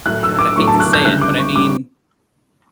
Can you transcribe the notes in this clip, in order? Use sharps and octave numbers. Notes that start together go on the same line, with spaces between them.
A2 F#3 A3 F#6
E6
D6
A2 F#3 A3 C#6
A5
F#6
G6
D2 C#3 G3 F#6
D6
C#6
C#3 G3 D6